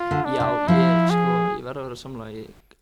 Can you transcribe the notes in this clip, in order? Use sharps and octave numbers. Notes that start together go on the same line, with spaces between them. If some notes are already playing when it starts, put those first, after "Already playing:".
Already playing: F4
D3
D4
C3
F3 E4
G#4